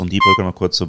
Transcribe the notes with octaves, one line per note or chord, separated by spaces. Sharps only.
C6